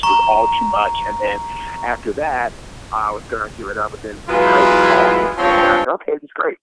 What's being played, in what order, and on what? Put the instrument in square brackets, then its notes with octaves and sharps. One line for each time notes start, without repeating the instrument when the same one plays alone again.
[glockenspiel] A#5 C#6
[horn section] E3 F#3 G#3 B3 E4 F4
G2 F3 G#3 C4 C#5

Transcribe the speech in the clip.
It was all too much. And then after that, I was going to give it up, but then the Titans called me, and I said, okay, this is great.